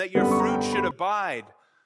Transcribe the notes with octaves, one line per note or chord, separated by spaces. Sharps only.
F#2 D3 G3 B3
B5
C#6
A#5
G5
B5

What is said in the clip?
that your fruit should abide,